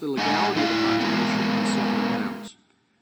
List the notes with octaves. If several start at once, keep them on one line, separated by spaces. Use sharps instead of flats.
G#3 A3 D#4 E5 F#5 G#5
A3 E4 F5
G#3 A#3 B3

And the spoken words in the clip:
the legality of the proclamation on several grounds.